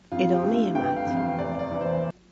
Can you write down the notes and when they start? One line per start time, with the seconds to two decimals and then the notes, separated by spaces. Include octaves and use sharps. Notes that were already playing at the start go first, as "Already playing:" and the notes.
0.12 F2 F4
0.33 G4
0.43 D3 A3
0.75 G1 G5
0.96 F5
1.06 F2 E3 G3
1.17 F5
1.39 F1 D5
1.59 D5
1.71 E2 E3
1.81 C5